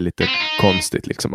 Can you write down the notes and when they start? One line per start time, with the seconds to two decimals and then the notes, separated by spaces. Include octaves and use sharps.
0.22 B3
0.28 C4
0.34 F4
0.40 D#4